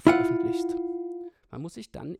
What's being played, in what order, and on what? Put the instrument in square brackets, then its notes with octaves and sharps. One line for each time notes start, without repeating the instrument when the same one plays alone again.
[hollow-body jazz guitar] E4 F4 F#5